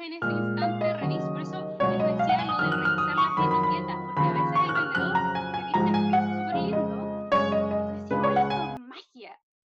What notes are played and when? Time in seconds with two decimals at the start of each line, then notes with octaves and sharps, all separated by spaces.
0.22 A#2 G#3 F6
0.62 F5
0.81 D#5
1.01 D#2 C#3 F#3
1.79 C#2 B2 F#3 C#5
2.00 D#5
2.19 F5
2.29 F#5
2.39 G#5
2.49 D#6
2.59 F2 D#3 F#3 F6
2.72 F#6
2.85 F6
2.98 D#6
3.18 C#6
3.37 F2 D#3 F#3 B5
3.51 B5
3.63 B5
4.17 D#2 C#3 F3 B5
4.36 B5
4.55 C#6
4.69 F#6
4.75 F6
4.95 F2 C#3 F#3 F#6
5.15 A#5
5.35 G#5
5.54 G#5
5.74 G#2 F3 G#3 A#5
5.94 G#5
6.13 F#5
6.52 F2 C#3 G#3 F5
6.73 D#5
7.31 F#2 C#3 G#3 C#5
7.52 D#5
7.71 D#5
8.11 C#2 C#3 G#3 B4
8.23 C#5
8.36 F#5
8.50 G#5